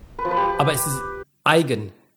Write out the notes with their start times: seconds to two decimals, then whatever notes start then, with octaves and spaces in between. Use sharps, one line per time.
0.19 B4
0.25 F3
0.31 B4
0.37 G4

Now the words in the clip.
Aber es ist eigen.